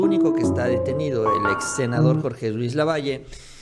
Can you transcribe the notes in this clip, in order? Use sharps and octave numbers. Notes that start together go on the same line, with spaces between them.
E4
F#2
C5
C#6
F6
D#3